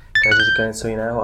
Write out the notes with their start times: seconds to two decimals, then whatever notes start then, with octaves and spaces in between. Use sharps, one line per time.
0.15 A6
0.23 C#7
0.32 F#6
0.40 G6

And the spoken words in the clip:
Každý říká něco jiného.